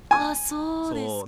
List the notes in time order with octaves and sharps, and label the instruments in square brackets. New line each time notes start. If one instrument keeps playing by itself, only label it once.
[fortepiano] G#5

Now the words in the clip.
あーそうですか。